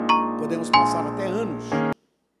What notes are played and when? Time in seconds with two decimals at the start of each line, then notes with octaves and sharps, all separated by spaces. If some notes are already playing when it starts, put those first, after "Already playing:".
Already playing: A#1 A#2 G#3 D#4
0.09 A#5 C#6
0.74 A#1 A#2 G#3 G#5 C6
1.71 D#3 A#3 C#4 G#4